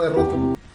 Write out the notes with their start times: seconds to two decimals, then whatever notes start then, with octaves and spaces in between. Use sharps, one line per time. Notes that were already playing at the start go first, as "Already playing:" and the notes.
0.16 E2 G4
0.32 C3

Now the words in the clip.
De Rotom.